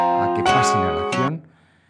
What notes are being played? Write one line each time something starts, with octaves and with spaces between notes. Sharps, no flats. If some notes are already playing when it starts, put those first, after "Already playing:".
Already playing: F3 C4 F4 A#5
G#3 C#4 F#4 F#5
F#3 C#4